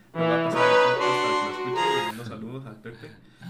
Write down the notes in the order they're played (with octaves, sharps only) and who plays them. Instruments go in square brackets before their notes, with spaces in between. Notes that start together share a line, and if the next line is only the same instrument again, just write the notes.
[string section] E3
[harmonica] C#4 D#4 C#5 [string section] B4
[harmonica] D4 C6 [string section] F#4
[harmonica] F3 A#5 [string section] G#4